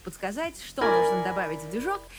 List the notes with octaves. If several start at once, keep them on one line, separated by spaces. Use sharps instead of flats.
E4 A#4 D5 G#5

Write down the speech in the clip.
подсказать, что нужно добавить в движок,